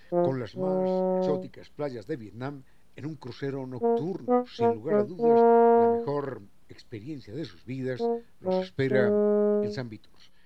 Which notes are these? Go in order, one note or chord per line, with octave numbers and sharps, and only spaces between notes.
F3
F#3
A#3
B3
A#3
G#3
A#3
A#3
F#3
G#3